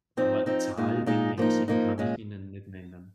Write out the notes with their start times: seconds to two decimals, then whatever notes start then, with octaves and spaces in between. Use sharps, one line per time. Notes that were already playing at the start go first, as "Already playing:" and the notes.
0.17 F3 C4 D#4
0.46 F3 C4 D#4
0.77 A#2 G#3 D#4
1.06 A#2 G#3 D#4
1.38 F3 A#3 D#4
1.68 F3 A#3 D#4
1.98 A#2 G#3 C#4